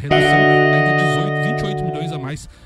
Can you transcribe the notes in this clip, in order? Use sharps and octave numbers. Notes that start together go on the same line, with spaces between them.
D3 F#4 D#5 E5 F#5